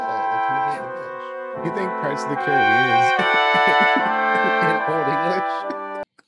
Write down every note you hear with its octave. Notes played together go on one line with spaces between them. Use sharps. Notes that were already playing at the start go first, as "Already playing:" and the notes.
Already playing: E4 A4 C5 G5
B3 F#4 C5
A3 C4 F#4 B4
F#4 C5 G5
E4 A4 D5 F#5
A3 D4 A4 C5 G5
E4 B4 D5 G5
G3 D4 G4 D5